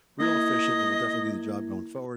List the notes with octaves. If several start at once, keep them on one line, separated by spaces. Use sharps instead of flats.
A#3 E4 D#5 G#6